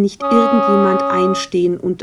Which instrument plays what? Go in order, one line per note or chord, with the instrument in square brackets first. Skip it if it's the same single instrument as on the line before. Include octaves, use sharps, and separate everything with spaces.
[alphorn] C#4 [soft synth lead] D#6